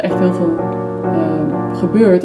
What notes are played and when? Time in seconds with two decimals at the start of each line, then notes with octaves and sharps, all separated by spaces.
0.10 A#2 F#3 A#3 D4 F#4
0.57 A#2 F#3 A#3 D4 F#4
1.03 A#2 F#3 A#3 D4 F#4
1.51 A#2 F#3 A#3 D4 F#4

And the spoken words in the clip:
echt heel veel eh, gebeurt